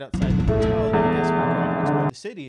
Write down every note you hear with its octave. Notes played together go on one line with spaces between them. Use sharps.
E3
D3
C3
B2
A2 A3
E2
F1
D3